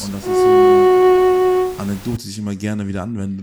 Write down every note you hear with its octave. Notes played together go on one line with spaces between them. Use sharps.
F#4